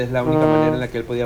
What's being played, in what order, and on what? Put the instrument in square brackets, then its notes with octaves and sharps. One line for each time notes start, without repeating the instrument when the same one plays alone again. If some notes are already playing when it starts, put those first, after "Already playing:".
[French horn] D#3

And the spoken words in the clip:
es la única manera en la que él podía